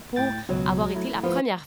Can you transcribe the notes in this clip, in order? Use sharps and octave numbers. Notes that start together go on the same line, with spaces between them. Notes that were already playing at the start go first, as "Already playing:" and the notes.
A2 G5 A6
C#2 B2 F#3
A3 E4
F3 B3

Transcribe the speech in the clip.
pour avoir été la première